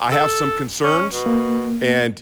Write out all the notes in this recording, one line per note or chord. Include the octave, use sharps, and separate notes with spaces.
A4
C#4
B2
A#3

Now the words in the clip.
I have some concerns. And